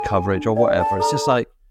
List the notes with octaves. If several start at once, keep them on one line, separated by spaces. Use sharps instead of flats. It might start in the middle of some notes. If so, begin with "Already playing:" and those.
Already playing: A4 G#5
F4
D4
D5 G5
A#4 A5
A4 A#5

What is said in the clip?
coverage or whatever. It's just like,